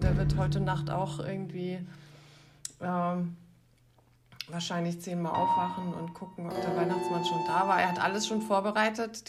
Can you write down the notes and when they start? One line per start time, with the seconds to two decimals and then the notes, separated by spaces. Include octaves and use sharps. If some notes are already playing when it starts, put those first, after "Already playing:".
0.02 D3 E4
5.35 A#5
6.51 A#2 F#3
6.89 A5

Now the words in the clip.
Der wird heute Nacht auch irgendwie ähm, wahrscheinlich zehnmal aufwachen und gucken, ob der Weihnachtsmann schon da war. Er hat alles schon vorbereitet.